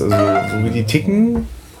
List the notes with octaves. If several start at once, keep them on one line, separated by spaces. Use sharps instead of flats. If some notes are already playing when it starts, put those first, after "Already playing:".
G2 E5
D#5
E5
F5